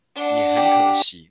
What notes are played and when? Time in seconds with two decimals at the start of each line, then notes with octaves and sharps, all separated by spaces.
0.15 D4 F#5
0.57 G4